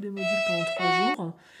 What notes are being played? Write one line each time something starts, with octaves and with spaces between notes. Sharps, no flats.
E5
F#4